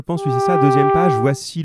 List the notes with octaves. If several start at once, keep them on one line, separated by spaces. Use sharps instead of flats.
G4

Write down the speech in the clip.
pense, oui, c'est ça, deuxième page. Voici